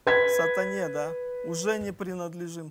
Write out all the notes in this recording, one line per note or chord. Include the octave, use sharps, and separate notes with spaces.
B4 G#6 B6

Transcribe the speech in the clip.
сатане, да, уже не принадлежим.